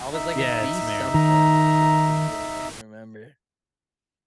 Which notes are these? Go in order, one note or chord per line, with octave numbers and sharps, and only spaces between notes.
D#4 E5
D#3 A#5